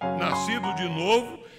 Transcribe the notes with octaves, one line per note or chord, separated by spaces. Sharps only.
F#2 C#3 F#3 C#4 F5 G#5
G#5 C6
F#5 A#5